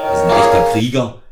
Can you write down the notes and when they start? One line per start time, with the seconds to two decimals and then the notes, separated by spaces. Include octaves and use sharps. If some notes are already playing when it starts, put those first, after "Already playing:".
Already playing: D#3 A#4 C#5
0.29 A#3 C#4 G#4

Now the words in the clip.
Er ist ein echter Krieger.